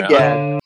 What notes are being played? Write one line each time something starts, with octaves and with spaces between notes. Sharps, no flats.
D3 A4 C#5 F5